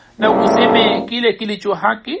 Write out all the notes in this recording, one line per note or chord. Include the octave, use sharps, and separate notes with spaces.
C#2 A2 C#3 G3 A3 A#3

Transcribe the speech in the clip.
na useme kile kilicho haki.